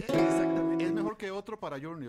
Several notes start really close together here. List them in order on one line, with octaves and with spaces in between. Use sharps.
C#4 E3 F#4